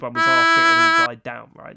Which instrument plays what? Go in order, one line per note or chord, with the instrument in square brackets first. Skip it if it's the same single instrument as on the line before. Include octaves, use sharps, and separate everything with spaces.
[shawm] E4